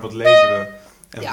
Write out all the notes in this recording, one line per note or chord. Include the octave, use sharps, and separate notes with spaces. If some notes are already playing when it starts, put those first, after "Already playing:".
D#5